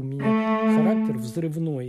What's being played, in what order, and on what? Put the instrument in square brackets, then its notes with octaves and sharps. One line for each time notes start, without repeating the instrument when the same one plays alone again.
[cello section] A3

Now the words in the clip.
у меня характер взрывной,